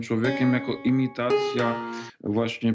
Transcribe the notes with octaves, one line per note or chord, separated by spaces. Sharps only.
C#4
G#4
A#2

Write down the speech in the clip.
człowiekiem jako imitacja właśnie